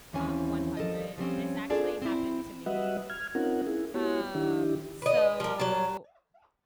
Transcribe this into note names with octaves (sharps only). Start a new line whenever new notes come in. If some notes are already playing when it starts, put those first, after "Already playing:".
D#2 E3 C4 C#4 G#5
F3 A4 A#4 D#5
F3 G3 C4 C#4
D4 F4 G#4 A4 D5
C4 E4
G3 F#4 B4 D#5 E5 F#5
F6 G#6
C4 C#4 D#4 F4 A#4 F#5
E4 G#4
B3 E4 F#4 G4 C#5
D#3 D4 E4 G4
B4 D#5
F3 A#4
F#3 A5